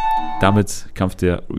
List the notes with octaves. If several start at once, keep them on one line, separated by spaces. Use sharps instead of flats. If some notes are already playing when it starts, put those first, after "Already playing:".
Already playing: F#5 A5
D#2
C#3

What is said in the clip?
Damit Kampf der